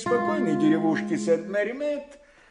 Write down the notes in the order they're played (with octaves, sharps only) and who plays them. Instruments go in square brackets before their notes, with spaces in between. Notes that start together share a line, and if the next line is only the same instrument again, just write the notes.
[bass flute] G#3 [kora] F4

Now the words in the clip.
спокойной деревушке Сент-Мэри-Мэтт,